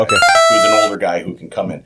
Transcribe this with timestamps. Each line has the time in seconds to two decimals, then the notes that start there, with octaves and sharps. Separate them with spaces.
0.09 E6
0.16 F6
0.22 F5
0.29 G5
0.35 E5